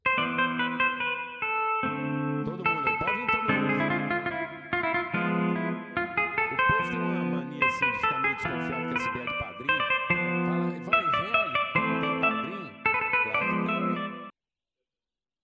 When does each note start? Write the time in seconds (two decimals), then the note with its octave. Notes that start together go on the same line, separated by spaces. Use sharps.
0.06 C5
0.18 E3 B3 D5
0.38 C5
0.59 B4
0.80 C5
1.00 B4
1.42 A4
1.83 D3 A3 C4
2.66 A4
2.87 A4
3.07 B4
3.29 A4
3.48 D3 G#3 C4 A4
3.69 G#4
3.80 E4
3.90 F4
4.11 F4
4.26 F4
4.31 E4
4.73 F4
4.83 E4
4.94 F4
5.14 F3 G#3 B3 F4
5.56 E4
5.97 F4
6.17 G#4
6.38 A4
6.59 C5
6.79 F3 B3
7.62 C5
7.82 B4
8.03 A4
8.24 G#4
8.45 E3 B3 F4
8.72 A4
8.96 B4
9.00 C5
9.27 D5
9.69 C5
9.80 D5
9.90 C5
10.10 F3 B3 C5
10.93 E5
11.14 D5
11.34 E5
11.55 D5
11.75 E3 A3 C4 C5
12.03 D5
12.23 E5
12.31 D5
12.86 A4
12.94 B4
13.01 A4
13.13 B4
13.34 D5
13.41 F3 G#3 B3 C5
13.69 E5
13.96 D5